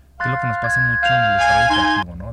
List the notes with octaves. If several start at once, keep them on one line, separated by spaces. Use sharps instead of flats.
F5 C6 F#6 A6
G#6
F5 G6 F7
G#5 C7 F7
D#4 C6 G7